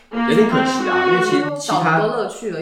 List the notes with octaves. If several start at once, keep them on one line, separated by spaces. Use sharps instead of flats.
A#3
C4
F#4